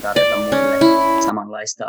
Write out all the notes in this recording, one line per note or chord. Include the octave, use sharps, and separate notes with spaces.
D5
C#4
E4